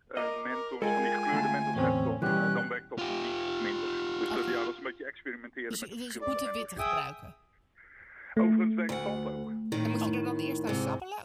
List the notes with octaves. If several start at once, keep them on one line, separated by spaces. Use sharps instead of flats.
A#4 D#5 D6
A#4
G#3 F4 A4 A#4 G5 G#5
D2 A3 A5
E2 A2 C4 C#4
D2 B2 E3 G3 C#4 G4 G5 F#6
F4 G4
D5
G#4 E5 G5 D#6
A3
D2 F#5
A2 D#3
G#2 C3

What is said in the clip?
mentors, van die gekleurde mentors hebt, dan, dan werkt dat niet of minder. Dus dat, ja, dat is een beetje experimenteren Dus, met de dus verschillende moet witte gebruiken. Overigens werkt zand ook. En moet je Oh. er dan eerst aan sabbelen?